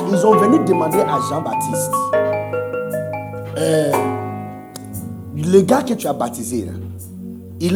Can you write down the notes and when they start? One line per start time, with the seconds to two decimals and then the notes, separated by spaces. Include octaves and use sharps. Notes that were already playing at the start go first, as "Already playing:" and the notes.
Already playing: E4 F#4
0.13 C5
0.32 F#4 G#4 C#6
0.53 F5
0.73 A5
0.93 G4 A4 C5
1.13 C#6
1.33 F5
1.53 A5
1.73 C5
1.93 C#6
2.13 G#4 A#4 D#5
2.33 G#5
2.53 B4
2.73 B4
2.93 D#5
3.13 G#5
3.33 B4
3.53 B4
3.73 D#5
3.93 F#4 G#4 G#5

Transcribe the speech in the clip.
ils venu demander à Jean-Baptiste euh, le gars que tu as baptisé, il